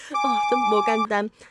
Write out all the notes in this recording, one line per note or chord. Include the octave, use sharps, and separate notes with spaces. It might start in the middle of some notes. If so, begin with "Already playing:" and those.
G#5 D6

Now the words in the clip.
哦，真不简单。